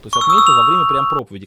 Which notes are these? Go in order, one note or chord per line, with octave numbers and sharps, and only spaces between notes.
C#6
E6
D#6
E6
F7